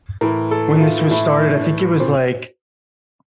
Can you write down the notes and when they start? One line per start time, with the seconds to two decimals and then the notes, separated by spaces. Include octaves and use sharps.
0.21 A2 E3 A#4
0.51 A4
0.77 E4
0.81 F4
1.10 A2 E3 E4
2.00 A#2 C4